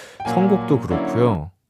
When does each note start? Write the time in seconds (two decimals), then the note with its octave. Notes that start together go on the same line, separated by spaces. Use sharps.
0.20 G5
0.25 A#2 F#3 A#3 G#5
0.90 D3 F#3 A#3 C#4 E4 D5
1.07 C#5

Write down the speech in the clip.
선곡도 그렇고요.